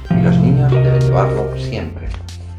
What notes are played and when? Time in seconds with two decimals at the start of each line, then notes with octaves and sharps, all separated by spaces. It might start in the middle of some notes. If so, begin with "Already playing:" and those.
0.11 A2 C3 F3
0.72 F#4 A#4 D#5